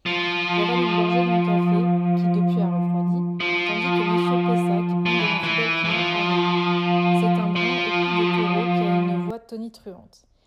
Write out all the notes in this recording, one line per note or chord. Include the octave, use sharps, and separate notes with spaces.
F3
F3
F3
E3
E3
E3
F3
F3